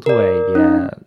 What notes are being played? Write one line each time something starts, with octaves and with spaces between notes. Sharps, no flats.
A#4 D5
C#4 D#4